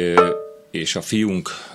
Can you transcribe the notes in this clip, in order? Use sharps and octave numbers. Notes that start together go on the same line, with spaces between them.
A4 D5 D#5